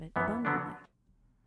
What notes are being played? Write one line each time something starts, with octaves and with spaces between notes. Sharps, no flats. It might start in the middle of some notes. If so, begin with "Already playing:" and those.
F#2 E3 B3
D3 F#3 B3 D4